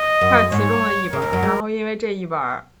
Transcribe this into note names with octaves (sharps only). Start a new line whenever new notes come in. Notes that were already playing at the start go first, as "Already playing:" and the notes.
Already playing: D#5
F#2
G#2 C#5
C#3 A#4
D#2 D#3
F#2 F#3
G#3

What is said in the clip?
它是其中的一本儿，然后因为这一本儿。